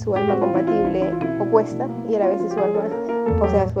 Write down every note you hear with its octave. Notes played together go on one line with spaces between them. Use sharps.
G#3 G4
C4 F#4
F4
E3 E4
C4 F4
E3 E4
E3 E4
F4
B2 E4
B2
D4
B2
A#3
A#3
C#4 F4
F3 F4
G4
F3 G#4
C#4 A4
A#3 A#4
A#3 A#4
A3 A4
F#3 G4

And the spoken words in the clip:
su alma compatible opuesta y a la vez es su alma, o sea, su